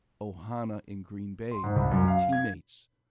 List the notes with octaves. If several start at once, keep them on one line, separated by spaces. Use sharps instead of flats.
C6
G#2
C2
F#2
F5
G#6